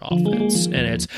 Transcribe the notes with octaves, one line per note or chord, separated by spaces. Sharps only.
D3 F3
G#3
A#3
G#3
D#3 F3
D#2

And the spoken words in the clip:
offense. And it's